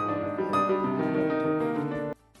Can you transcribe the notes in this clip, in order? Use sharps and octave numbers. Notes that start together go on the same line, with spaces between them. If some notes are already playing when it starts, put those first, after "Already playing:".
Already playing: G#2 D#6
D4
G#2
G3
D4 D#6
G3
C3
D#3
D#3
D#4
D#3
A#3
D3
D4